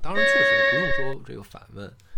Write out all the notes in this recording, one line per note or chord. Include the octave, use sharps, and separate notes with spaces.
C#5 A#6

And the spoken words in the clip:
当然，确实不用说这个反问，